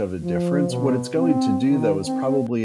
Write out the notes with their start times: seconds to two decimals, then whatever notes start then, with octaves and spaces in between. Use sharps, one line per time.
0.23 F3
0.68 B2
1.18 C4
1.69 D#3
2.05 C4